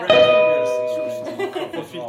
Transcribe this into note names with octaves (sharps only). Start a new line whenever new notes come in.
B4 D#5